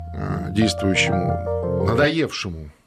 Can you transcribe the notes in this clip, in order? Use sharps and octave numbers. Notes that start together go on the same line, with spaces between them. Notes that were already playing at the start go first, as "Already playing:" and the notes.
Already playing: E2 F5
D3 F3
F2 D5 F5
D5 F5
C3 E3 A#4 D5
G5
D5 F5
F2 D5 F5
A#4 D5
C3 F3 A4 C5
G4 A#4